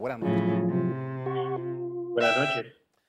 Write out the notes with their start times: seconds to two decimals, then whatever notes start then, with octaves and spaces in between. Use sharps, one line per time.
0.22 A2 C#3 F3 F#3 F4
0.70 C3
1.26 G4 F#5 C#6
1.58 F4
2.20 E5 G5